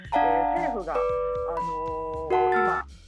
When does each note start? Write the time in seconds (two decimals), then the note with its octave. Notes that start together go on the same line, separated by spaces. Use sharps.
0.12 D4 D5 F5 F#5 A5 A#5
0.95 B4 D5 D6
1.57 B5
2.30 F#4 A#4 F#5 A5 C6
2.52 E6 F6 A6